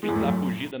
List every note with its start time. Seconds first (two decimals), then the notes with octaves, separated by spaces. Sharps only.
0.03 G#3
0.09 E2
0.15 A3
0.21 F#2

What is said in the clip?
precisar fugir da